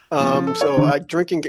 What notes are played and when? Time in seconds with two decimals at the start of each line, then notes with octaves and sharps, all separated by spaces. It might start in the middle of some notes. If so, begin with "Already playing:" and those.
0.20 F3 B3
0.34 F3
0.47 A4
0.61 C#5
0.77 D3 D#3 D4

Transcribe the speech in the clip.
Um, so I drinking.